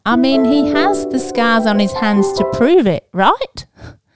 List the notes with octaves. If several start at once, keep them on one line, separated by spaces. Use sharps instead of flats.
E4
A4 E5
D4
G4 B4 E5
F#4
C5 F#5
B4
E5 G5
C5
F#5 A5 C6
G4
C5 E5 B5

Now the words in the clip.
I mean, he has the scars on his hands to prove it, right?